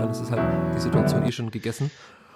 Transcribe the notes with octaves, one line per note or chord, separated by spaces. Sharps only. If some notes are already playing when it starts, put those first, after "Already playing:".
Already playing: B2 A3 E4
E2 B2 F#3 C#4 E4
F#2 D3 G3 B3 E4